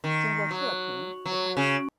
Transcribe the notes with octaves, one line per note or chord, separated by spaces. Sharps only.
D#3
F#3
F#3
C#3